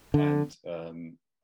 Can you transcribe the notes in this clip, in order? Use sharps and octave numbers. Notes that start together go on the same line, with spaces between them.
D3